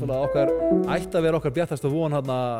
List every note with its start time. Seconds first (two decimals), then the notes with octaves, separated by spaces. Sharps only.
0.23 C5
0.35 E4
0.47 B4
0.59 E4
0.71 F#3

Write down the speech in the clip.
náttúrulega okkar, ætti að vera okkar bjartast að von hérna